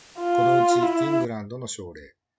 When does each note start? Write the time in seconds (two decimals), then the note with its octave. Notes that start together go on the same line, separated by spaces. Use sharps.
0.19 F4
0.82 E4